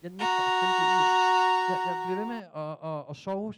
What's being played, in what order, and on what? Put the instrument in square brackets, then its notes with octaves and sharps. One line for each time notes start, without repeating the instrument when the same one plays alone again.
[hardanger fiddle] F#4 A#5